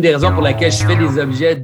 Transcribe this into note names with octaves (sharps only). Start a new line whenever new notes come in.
F#2
A2
G#2
G#2
A2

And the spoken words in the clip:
des raisons pour laquelle je fais des objets